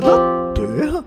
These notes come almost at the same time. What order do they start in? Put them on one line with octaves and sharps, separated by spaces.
C4 G4 F3